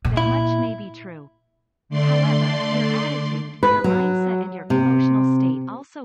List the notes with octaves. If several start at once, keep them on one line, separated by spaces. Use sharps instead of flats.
A#2
E4
D3 A3 D5 C6
B4
F#3
C3